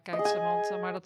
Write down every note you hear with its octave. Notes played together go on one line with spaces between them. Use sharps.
D#5
G#4
G#5